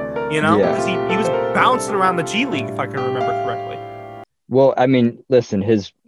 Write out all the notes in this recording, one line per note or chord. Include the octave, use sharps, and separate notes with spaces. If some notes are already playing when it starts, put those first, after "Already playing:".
Already playing: D2 C3 E3 A3 D5
A#4
C2 A#2 A3 C4 G4
F4
G4
A4
C5
A#4
C2 C3 G3 D4 C5
A4
G4
F4
A2 G3 D4
G4
F5